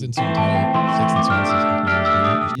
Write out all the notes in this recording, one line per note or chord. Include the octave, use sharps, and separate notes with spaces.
E3 A3 C4 G5
A5
G5
E3 A3 C4 C6
C#6
C#6
D6
A3 D4 G4 F6
E6
A3 D4 G4 F6
E6
D#6